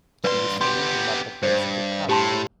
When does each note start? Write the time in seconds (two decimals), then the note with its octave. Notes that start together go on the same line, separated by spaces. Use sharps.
0.24 G2 B4 D5 C6
0.61 B3 G4 C6
1.43 G2 C5
2.09 A2 G4 A5 C6